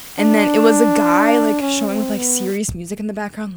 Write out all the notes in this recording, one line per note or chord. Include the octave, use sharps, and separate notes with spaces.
D4
C#4
C4
B3